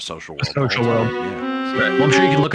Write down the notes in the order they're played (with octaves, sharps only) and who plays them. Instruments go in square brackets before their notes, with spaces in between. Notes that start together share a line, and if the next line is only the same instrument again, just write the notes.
[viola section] B3 F#4
[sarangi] C4
[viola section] F#3 G4
[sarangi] C#4